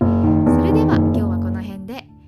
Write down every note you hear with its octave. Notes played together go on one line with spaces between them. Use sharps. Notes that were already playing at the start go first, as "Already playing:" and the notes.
F#1
D#3
E2
D#3
F#1
F#1